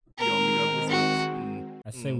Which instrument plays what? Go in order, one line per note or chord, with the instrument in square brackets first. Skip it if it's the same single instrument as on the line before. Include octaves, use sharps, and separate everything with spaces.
[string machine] D#3 G#3 C4 [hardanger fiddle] A#4
[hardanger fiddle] F#4